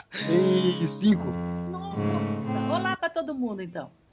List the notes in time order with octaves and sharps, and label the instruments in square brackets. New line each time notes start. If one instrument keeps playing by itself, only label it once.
[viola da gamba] C#3 G#3 D#4
F2
G#2 C#3 A3
A2 C4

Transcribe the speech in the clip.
Em cinco. Nossa. Olá pra todo mundo, então.